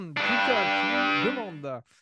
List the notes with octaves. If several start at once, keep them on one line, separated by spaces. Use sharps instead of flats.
G2 D4